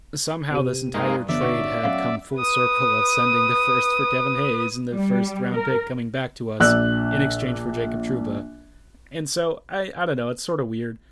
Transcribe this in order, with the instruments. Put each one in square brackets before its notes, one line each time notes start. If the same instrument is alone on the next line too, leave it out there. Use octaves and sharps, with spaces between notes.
[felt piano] C3 G4 D#7
[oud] G2 [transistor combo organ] G#3 A#3 D#4
[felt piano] G1 [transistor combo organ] D5 E5
[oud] C#4 D#4 F#4
[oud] F#3 F5 [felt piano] C#4
[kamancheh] B4 D#6
[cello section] G3
A#4
[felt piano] A#1 D5 E6 F#6